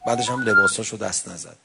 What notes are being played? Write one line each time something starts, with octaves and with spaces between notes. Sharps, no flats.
F#5
F#5
B5
F#6
F6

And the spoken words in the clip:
بعدش هم لباساشو دست نزد.